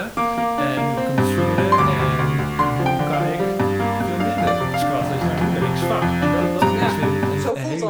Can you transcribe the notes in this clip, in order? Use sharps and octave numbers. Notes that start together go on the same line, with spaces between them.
A#3 D6
A#3
D4
A#3
C4
G2
F3
G2
C6
D2 D6
D2
D2
D2
D3 C6
F3
G5
D3
F5
F3
G3
G2
A#3
G2
D4 F5
F2 F5
D5
C3
F5
D4
F1
F2
F2
C3
F3
F2
D4
F3
G2 A#5
G2
G2
G2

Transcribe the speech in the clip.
Ja. En nu heb ik een blessure en nu kan ik veel minder squatten. Dat je, nou, nu ben ik zwak. En dat, dat Ja. is weer een, een, zo een voelt hele...